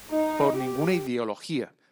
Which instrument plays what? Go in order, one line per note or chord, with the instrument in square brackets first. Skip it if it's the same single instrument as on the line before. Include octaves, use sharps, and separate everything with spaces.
[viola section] D#4
G4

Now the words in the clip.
por ninguna ideología.